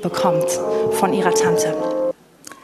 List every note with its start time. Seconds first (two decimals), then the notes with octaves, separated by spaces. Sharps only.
0.10 F#2 F3
0.58 F#2 A2 G#3
0.90 A3
1.17 D3 C#4
1.47 D#3
1.76 F3 C4